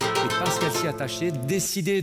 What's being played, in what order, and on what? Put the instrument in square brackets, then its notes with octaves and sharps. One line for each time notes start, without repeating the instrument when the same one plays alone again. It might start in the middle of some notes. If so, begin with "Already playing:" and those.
[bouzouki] A2 F3 A3 G4 A#4
G4 A#4
A4 C5
G4 A#4
C5
G4 A#4
F4 A4